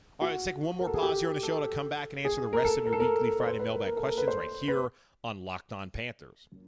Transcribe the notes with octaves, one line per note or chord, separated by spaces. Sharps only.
F#4
A#4
A4
G#4
G4
A4
G#4
A#4
A4
A#4
A4
A#4
C5
B4
B4
A#4
A#4
A4
A#4
B4
C5
B4